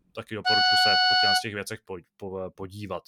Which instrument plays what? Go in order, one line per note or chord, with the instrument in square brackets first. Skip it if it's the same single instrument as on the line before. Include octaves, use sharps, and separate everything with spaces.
[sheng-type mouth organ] F#5